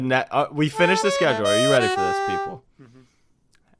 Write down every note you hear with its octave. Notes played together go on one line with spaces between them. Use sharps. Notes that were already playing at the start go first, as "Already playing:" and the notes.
A4
C#5
A3
D#5
F#4
G4